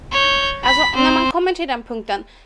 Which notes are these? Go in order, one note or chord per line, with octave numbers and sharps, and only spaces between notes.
C#5 G6
B5 B6
C4 C5